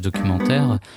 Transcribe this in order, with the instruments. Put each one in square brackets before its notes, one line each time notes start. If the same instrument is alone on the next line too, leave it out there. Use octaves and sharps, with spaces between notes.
[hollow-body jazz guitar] G2
G2 B3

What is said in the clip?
documentaires,